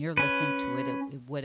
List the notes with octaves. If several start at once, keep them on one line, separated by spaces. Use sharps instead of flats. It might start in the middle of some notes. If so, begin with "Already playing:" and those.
C#4 B4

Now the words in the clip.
you're listening to it it, it would